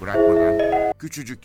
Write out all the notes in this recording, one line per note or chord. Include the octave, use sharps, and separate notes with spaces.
E4 G#4 C5 E5
E5
D#5
F#5